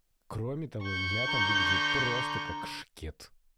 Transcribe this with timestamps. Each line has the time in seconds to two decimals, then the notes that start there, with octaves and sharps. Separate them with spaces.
0.83 C#6 G6
1.28 D3 A#5